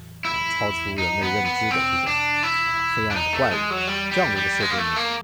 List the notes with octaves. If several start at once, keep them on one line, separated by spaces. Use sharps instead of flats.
E4
D#4
B3
B3
C4
D4
E4
D4
D#4
A3
G#3
F#3
G3
G3
G3
G#3
A#3
A3
A#3